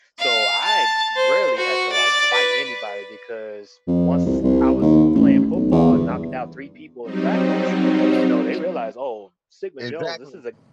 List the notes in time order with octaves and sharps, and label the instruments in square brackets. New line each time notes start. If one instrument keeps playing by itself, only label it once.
[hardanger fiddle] F5
A5
C5
F#4
D5
B4
[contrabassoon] F2
C2
C2
D#2
A1
B1
E2
G1
[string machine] F#3 G3 C4 D#4